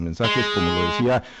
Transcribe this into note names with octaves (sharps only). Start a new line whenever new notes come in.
G#3